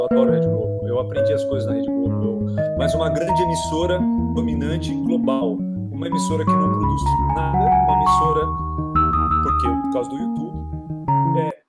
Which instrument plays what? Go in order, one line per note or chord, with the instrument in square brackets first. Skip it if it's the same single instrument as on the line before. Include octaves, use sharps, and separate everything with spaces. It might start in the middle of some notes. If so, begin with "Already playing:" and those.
Already playing: [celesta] E5
[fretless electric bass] A#3 [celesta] B4
[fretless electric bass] E3
G#2
G#2
G#2
G#2
[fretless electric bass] G#2 [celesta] C#5
[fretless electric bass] C#4
G#2
C#4
C#4
G#2
G#3
G#2
[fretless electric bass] D#3 [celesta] D#5
[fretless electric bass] E2
[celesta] E5
[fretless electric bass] E2
[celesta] E5
[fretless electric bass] D#3
[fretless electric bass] E2 [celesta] A#5
[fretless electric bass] E2
E2
E2
A#3
E2
A#3
E2
D#3
C#4
A#3
C#4
F#3
F#3
G#2
C#4
[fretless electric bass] F#3 [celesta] B5
[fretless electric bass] G#2
[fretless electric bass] F#3 [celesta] C#6
[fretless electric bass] G#2
[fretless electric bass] C#2 [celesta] B5
[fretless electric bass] C#2
[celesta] A#5
[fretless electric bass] C#2
[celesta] G#5
[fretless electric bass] C#2
[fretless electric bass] F#3 [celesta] F#5
[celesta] F#5
[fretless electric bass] C#2 [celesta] G#5
[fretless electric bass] F#3 [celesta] A#5
[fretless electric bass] C#2 [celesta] C#6
[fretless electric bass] D#3
D#2
D#2
D#3
[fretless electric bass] D#2 [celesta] E6
[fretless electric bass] D#2 [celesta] D#6
[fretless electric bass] D#2 [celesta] E6
[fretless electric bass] D#2 [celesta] D#6
[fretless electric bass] C#4 [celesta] G#5
[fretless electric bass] C#4
C#4
A#3
D#3
D#2
D#3
D#3
[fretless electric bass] C#3 [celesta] A#5
[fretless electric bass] E3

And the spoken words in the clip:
eu adoro a Rede Globo, eu aprendi as coisas na Rede Globo, eu, mas uma grande emissora dominante global, uma emissora que não produz nada, uma emissora porque por causa do YouTube é,